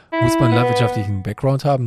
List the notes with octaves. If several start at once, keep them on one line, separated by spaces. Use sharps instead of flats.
E4
B3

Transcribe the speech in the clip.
muss man einen landwirtschaftlichen Background haben?